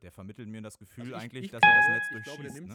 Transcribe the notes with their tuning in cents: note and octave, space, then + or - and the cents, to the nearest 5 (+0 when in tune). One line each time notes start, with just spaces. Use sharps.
G#5 +5